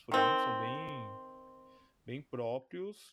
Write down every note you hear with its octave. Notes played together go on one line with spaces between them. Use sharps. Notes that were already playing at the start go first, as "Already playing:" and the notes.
D#3 C4